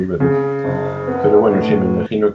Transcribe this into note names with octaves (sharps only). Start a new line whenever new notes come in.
C#3
F#1
B3
A2